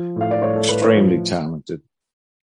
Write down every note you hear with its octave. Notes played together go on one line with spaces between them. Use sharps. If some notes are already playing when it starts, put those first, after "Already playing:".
Already playing: F3
A2 F5
D5
A2 C#5
A4
A2 B4
C#5
F3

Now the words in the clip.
extremely talented.